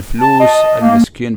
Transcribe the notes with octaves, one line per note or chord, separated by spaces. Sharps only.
A5
D#5
A#3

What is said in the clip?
فلوس المسكين